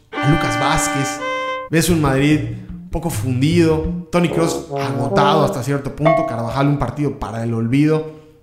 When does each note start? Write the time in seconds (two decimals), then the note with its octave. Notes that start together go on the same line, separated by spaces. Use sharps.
0.14 D4 G5
1.19 C5
1.88 G#2
2.05 D#3
2.18 G3
2.30 A#1
2.50 F#3
2.69 F3
2.92 F3
3.12 G#2
3.51 G#2
3.68 E2
3.84 F3
4.28 C#2
4.70 C#3
5.10 G3
6.06 E5 F5 G5 C#6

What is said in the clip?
a Lucas Vázquez. Ves un Madrid poco fundido. Tony Cross agotado hasta cierto punto. Carvajal un partido para el olvido.